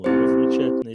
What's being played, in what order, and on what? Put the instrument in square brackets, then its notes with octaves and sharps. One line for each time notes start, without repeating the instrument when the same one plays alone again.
[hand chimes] C4 E4 G4 C5